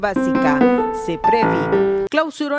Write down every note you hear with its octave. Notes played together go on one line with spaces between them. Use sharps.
C4
C4
B3
A4
A5
A1
G3